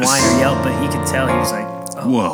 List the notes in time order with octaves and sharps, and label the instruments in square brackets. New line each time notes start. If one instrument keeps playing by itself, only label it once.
[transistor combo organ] F2 D3 A#4 [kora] A2 C5
[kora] F3 C#4 F5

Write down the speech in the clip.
whine or yelp, but you could tell he was like, oh, oh Whoa.